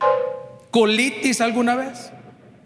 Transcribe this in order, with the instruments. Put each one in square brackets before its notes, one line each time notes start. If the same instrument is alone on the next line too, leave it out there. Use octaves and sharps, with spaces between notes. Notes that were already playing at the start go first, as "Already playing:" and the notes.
[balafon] B4 C5 D5 G#5 C6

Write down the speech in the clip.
¿Colitis alguna vez?